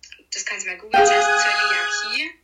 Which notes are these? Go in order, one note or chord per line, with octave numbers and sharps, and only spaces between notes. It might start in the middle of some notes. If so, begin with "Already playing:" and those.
G#4 F5 G5 D#6 F#6 G#6